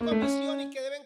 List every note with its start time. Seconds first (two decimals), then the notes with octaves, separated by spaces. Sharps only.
0.01 A#3
0.11 A3
0.22 C#4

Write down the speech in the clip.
comisión y que deben